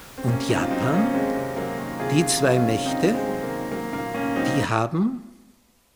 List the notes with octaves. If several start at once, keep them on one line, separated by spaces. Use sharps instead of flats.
C4
C3 A#3 C#4
C3 C4 D#4
F4
F#3 C4 D#4
D#3 A#3 C#4
C3 G#3 C4
C3
F#3 A#3
D#3
C3 F4 G#4
C3
F#3
C#4 F4
D#3
C3 C4 D#4
C3
G#3 C4
F#3
A#3
D#3
F#3 A#3
A#2 A#3
A#2 A#3 C#4
F#3 C4 D#4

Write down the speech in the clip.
und Japan, die zwei Mächte, die haben